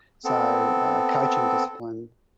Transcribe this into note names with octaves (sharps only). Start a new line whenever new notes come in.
B3 C4 A4